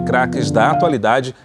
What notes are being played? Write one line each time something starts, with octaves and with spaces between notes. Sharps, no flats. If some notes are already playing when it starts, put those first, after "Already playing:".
Already playing: F1 E2 F3 F5
D3
F5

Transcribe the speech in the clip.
craques da atualidade